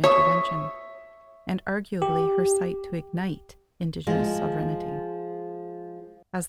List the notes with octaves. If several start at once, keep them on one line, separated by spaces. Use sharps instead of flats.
C#5 E5 C#6 D#6
G4
F3 G#3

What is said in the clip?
intervention, and arguably her site to ignite Indigenous sovereignty. As